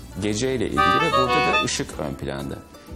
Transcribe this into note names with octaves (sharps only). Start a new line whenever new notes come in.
G4 D5 D#6
A4
C#5 D#5
B3 F#4
D#5 A5